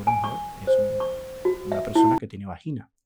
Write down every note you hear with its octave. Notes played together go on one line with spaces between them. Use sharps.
G#5
C#6
C5
C#6
F#4
E5
E4